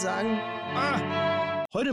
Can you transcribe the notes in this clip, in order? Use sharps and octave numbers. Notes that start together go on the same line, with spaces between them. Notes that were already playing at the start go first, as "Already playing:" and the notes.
Already playing: A#2 F3 A3
F4
G2 D3 F#3 A3
E4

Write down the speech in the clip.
sagen, ah, heute